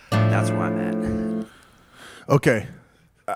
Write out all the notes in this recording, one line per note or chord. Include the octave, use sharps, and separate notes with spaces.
A2 F3 D4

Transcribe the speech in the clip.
that's where I'm at. Okay.